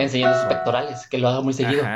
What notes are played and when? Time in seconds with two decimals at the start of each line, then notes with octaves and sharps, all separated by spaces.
0.23 F#4 E5 F#5